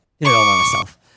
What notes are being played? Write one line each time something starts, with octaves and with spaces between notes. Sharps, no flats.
C#6 D6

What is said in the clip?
Did it all by myself.